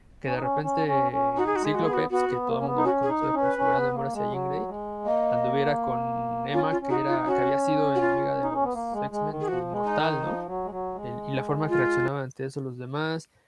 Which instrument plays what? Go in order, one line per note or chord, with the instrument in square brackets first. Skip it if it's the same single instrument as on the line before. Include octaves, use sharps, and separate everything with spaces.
[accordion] C#4
D#4
C#4
C#4
C#4
C#4
[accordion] D#4 [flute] F#4
[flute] G#4
F#4
[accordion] G#3 [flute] G#4
[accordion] A#3 [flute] F#4
[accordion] B3 [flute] G#4
[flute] F#4
[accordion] B3 [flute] F#4
[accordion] B3
A#3
C#4
B3
D#4
[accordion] C#4 [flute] F#4
[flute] G#4
[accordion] D#4
[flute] A#4
[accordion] C#4
[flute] B4
[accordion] C#4
B3
A#3
G#3
F#3
G#3
[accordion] A#3 [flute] D#5
[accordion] C#4 [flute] F4
[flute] F4
[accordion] C#4
[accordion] D#4 [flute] F#4
[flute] F4
[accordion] C#4 [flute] F#4
[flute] F#4
F4
[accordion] D#4
C#4
B3
A#3
G#3
G#3
D#3
[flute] G#4
[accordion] F3 [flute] F#4
[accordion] G#3
[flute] D#4
[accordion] D#3
F3
F#3
G#3
F#3
G#3
[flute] F4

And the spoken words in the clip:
que de repente Cíclope, pues, que todo el mundo lo conocía por su gran amor hacia Jean Grey, anduviera con Emma, que era que había sido enemiga de los X-Men, Mortal, ¿no? Y la forma que reaccionaba ante eso los demás,